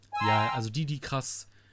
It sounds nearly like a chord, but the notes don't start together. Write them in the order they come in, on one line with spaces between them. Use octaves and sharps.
G#5 E6 C6 A#5 G5